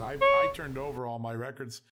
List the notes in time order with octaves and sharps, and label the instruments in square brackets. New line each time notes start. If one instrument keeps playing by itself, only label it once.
[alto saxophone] C#5